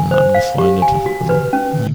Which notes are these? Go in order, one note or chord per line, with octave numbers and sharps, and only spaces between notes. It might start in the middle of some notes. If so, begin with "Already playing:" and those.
Already playing: G#5
C5
F5
G4
G#5
F#4
B4
C#4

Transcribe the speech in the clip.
äh, angefreundet, also mhm.